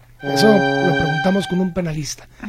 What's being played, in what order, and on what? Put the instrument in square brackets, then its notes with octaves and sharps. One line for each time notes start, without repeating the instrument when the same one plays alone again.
[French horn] C#3 [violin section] G5 G6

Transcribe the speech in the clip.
Eso lo preguntamos con un penalista.